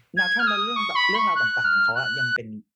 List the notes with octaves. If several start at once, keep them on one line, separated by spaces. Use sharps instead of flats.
G#6
F6
D#6
C#6
B5
C#6
F#6
F6
F#6